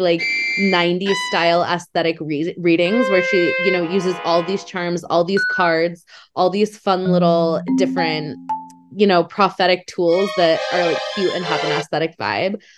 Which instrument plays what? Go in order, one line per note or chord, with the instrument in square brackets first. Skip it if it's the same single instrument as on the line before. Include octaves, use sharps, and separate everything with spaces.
[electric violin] C7 D7
B5
[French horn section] C5
G2 A#2 G#3 F4 G#4 B4
[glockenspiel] F#6
[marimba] F3
C4
G#5
A5
[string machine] D#5 C#6
C5 D5 D#5 G5 G#5
C6 G#6 A6
A4 C5 D5 F5 G5 B5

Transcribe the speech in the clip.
like 90s style aesthetic re- readings where she, you know, uses all these charms, all these cards, all these fun little different, you know, prophetic tools that are like cute and have an aesthetic vibe.